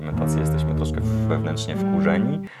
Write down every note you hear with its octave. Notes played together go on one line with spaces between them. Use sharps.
D#2
A2
G3